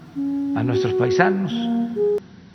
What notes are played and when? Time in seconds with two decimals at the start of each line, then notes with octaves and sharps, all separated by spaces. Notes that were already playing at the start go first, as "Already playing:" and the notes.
0.15 C#4
0.73 F#4
1.49 A#3
1.96 G#4